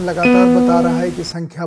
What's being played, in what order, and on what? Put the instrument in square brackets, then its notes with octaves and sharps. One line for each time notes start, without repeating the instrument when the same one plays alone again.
[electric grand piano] B3 D#7